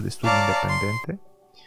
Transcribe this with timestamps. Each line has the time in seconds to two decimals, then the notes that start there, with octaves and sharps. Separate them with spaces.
0.24 C#5 D5 F5 A5 A#5 D6
0.68 C6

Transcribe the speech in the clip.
de studii independente,